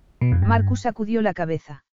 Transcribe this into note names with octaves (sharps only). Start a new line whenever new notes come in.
B2
F2
G2